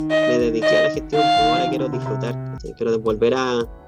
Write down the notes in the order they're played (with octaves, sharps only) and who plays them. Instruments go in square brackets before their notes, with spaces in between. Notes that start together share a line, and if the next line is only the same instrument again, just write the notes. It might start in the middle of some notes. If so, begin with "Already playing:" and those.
Already playing: [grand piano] D#3
[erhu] D#5
D#5
[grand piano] D#3 [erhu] F5
[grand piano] D#3
F3
D#3
D3
C3
C3